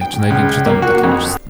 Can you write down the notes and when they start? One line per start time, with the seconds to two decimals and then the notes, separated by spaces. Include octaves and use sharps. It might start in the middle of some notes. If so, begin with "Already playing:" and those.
0.01 G5
0.30 C#2
0.66 A#3
0.82 F#4
1.03 F2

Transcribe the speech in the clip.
Czy Mhm. największe tam takie, wiesz,